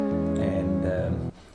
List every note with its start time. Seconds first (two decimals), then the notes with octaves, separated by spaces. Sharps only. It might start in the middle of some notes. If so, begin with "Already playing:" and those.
Already playing: G#3 C#4
0.11 E2
0.54 E2
0.98 B2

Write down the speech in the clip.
And um,